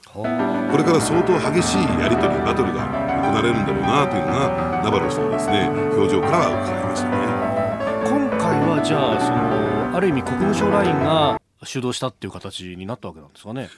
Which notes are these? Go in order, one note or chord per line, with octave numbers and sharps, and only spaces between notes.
B3 E4
G3 D4
B3 D4
A2 F#4
G3
B1
B1 G4
A2
E1
E2
B2 D4
E1
E1 E4
F#4
G3 D5
G3
G3
B3
C#2
C#3 E5
C#3 F#5
G3 G5
G3
C#2
G3
B2 G5
F#3
F#3
E2
F#3
E2
E2 F#5
B2 B4
D3 C#5
A3
D3 E5
A3 F#5
D3
A3
D3
A3
G2 G5
E5
B3
D5
G2 C#5
F#3
G2
B3
G2 B4
G2
A1 E5
A1 E5
A1 E5
C#5
A2 D5
A2 C#5
A2
A1 B4
A4
A2 F#4
B3 D4
B3 E4
B2 G4
A4
F#3
F#4
B2 D4
C#2
F#3 G4
B3
B3
B3
F#2
B3
E3 G4
F#2 B4
F#2 A4
F#2 F#4
G1 E4
A4